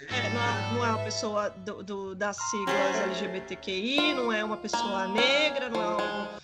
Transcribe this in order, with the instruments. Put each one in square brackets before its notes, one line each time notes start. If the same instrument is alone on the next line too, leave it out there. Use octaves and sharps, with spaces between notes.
[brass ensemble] A#1 F#3 G3 [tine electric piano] G#2 [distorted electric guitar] A4
[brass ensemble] B4 E5
[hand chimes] A#5 C6 F6
[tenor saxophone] C#4 [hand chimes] D4 A6 C7 [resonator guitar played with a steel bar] F#4 G4 C5
[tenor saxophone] A3
[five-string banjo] F4
A#3
C#4
F3
G#3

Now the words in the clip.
É, não, é, não é uma pessoa do, do, das siglas LGBTQI, não é uma pessoa negra, não é um,